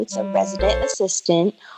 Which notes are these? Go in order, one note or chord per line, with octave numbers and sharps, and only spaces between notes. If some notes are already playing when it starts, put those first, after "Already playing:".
G3
A#1 A4 C5 C#5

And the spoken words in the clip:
it's a resident assistant,